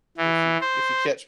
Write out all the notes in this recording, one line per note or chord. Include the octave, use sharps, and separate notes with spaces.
E3
C5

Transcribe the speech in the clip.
if you if you catch